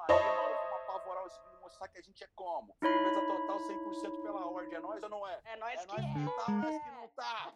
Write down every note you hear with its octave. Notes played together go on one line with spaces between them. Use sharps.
C5 C#5 D#5 E5 A5 B5
D#4 E4 C#5 B5
C#2
D3
B4
G#3
D#4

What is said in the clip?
aí, mano, vamos apavorar os gringos, mostrar que a gente é como. Firmeza total, 100% pela ordem, é nós ou não é? É nós É que nós é. que tá ou nós que não tá.